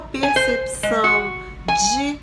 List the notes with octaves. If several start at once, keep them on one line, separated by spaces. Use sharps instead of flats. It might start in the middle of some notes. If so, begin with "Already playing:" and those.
G#5
C5
G#3
F#4
G#5